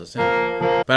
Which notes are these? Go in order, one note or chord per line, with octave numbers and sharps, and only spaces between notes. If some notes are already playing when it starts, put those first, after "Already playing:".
F3 A#3
F3 A#3